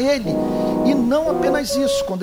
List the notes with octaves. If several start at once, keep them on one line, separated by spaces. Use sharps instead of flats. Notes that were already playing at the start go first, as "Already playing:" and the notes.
D#3 F3 F#3 G#3 B3 D#4
F3 B3 F#4 C5
C#5